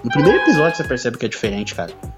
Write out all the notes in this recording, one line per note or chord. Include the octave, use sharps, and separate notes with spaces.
G5
B4
C5
G#5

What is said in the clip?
No primeiro episódio você percebe que é diferente, cara.